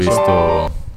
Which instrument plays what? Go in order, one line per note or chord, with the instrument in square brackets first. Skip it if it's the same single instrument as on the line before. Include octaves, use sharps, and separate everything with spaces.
[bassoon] G3 [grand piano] C6
[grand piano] A5
G5
A5
A#5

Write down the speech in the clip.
visto.